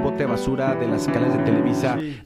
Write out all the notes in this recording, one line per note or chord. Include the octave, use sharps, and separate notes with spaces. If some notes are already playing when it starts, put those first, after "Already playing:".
Already playing: E3 F#3 A3
G3 B3
E3 G3
D3 F#3
C#3 E3
B2 D3
A2 C#3
C#3 E3
D3 F#3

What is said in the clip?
bote de basura de las escaleras de Televisa, Sí.